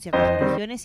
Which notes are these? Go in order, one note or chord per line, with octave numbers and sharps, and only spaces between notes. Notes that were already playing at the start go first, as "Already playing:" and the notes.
F2 C5 D#5
D#3 G3 C4